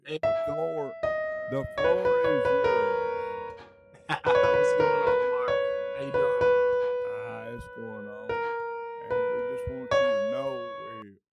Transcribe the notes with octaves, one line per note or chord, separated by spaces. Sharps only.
E5
D#5
C#5
B4
B4
C#5
B4
A#4
B4
C#5
B4
B4
A#4
B4
C#5
B4
B4
A#4
B4
C#5